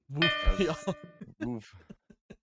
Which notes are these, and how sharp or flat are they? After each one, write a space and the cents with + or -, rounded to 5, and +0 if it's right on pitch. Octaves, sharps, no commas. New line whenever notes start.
D4 +20 D#5 +0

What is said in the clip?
Wuff, Das- ja. Wuff.